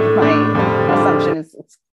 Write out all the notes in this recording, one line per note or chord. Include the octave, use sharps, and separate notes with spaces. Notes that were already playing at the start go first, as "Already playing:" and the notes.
Already playing: A2 A3 D4
A2 A3 D4
F2 D3 G3
F2 D3 G3 D4 F4